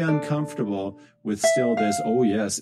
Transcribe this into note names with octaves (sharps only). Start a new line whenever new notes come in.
D4 A4 D5
E5
F5